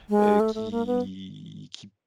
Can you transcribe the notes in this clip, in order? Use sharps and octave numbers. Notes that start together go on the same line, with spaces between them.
G#3
A3
A3
A#3
B3